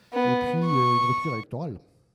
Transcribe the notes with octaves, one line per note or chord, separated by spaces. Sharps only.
B3
C#6